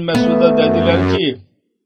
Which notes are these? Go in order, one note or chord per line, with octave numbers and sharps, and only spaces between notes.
A3 B3
F#2